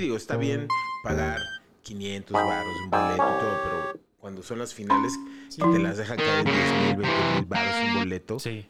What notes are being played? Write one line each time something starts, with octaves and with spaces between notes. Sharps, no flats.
A#2
C6
D#2
G6
G#2 D#5 G5 B5
G#2 D5 G5 G#5 E6
C2 C#4 G4 C#5
C#4 B5 C6
F3 E4
D#3
C#3 A#3
C3 E3
A#3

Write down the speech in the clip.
digo, está bien pagar 500 varos de un boleto y todo, pero cuando son las finales Sí. que te las dejan caer en 10 mil, 20 mil varos un boleto, Sí.